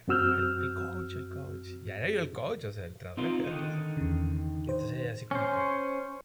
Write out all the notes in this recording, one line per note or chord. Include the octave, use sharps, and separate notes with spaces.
F#2 C4 F#4 E6 F6 G6
C4 D#4 F4
D3 D#3 D#4
E2 C#3
C5
C#4 C5